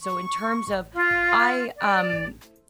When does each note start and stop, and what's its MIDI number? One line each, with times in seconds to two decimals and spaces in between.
0.01 0.69 85
0.94 1.63 65
1.76 2.26 74